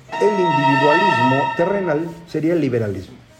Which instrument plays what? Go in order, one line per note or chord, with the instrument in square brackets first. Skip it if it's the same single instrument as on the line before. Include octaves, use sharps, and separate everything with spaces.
[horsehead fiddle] E5 A#5